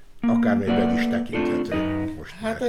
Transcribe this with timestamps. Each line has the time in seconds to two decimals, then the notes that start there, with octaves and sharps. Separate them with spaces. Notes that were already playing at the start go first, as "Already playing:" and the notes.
0.23 A#3
0.67 A3 A#3 B4 D5 E5 F#5
1.33 A3 C4 D4 F4 A4
1.72 F#2 D#4 B4 D#5